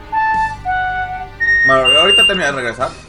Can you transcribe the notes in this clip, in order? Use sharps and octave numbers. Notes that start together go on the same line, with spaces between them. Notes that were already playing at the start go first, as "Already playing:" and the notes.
A5
F#5
A#6
F7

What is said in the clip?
Bueno, ahorita termina de regresar.